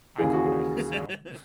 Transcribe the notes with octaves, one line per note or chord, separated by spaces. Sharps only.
D#2 C#3 E3 G#4
F#4
G#4